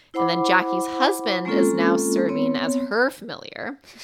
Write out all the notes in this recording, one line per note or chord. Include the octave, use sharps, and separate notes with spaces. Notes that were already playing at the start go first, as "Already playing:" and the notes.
E4 C5 F#5 B5 D6
G#3 A#3 C4 C#4 F4 A4
B3 C4 C#5